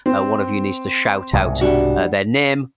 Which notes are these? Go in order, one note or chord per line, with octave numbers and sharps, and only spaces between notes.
C4
C2 G#2 B2
G3 D4 F#4